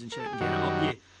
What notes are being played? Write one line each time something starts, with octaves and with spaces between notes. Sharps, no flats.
A#4
A4
G#4
G4
F#2 D#3 G3 F#4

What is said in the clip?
and shouting "Get it up, you!"